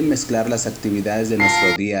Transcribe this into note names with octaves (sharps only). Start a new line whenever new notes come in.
F4 A#4 A5 C7